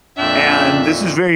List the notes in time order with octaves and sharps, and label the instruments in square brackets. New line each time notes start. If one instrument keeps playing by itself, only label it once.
[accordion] F2 A#2 [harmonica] D4 G5 [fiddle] E5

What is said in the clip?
And this is very